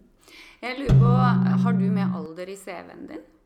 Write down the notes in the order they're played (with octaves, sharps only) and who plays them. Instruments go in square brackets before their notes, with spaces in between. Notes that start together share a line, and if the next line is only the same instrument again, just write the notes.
[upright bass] C3 F#3